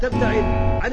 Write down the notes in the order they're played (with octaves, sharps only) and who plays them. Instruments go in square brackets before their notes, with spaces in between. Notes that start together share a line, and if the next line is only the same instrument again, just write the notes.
[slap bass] G#2 [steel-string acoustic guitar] B2 A#3 C#4 E4
[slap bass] F#2
E2
F#2